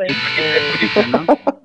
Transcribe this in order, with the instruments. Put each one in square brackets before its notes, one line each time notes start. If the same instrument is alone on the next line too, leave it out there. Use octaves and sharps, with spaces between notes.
[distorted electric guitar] A4 B4